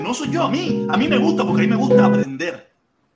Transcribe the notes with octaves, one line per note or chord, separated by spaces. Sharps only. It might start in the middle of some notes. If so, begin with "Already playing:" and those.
Already playing: G#4
C#3 F3 A#3
B2 G#3 A#4
B2 G#3
C3 E3 G#3
C3 E3 G#3 B4